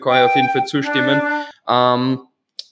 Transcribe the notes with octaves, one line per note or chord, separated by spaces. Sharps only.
G5
D4